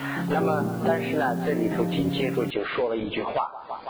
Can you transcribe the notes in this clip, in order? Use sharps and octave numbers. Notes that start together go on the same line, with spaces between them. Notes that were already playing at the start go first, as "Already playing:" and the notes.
Already playing: C#3
F3
G#4
A#2 G4
A#3 F4
A#3 G4
C4
F3
D#4
F3
C#3
G3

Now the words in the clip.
那么，但是呢，这里头紧接着就说了一句话，